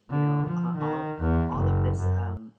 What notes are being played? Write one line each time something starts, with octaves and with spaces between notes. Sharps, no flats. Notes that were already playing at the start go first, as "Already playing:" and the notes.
D3
F3
D#3
E2
F#1
F#2